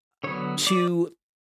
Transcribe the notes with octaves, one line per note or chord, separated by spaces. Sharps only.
D3 F#3 B3 C#5
D5